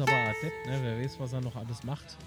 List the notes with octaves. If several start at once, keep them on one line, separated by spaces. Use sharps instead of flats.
A4 A#5